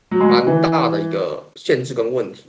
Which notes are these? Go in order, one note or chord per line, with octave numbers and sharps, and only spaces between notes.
F#3
G#3
F#3
E3